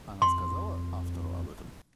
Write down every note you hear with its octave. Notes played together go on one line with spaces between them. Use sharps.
F2 C6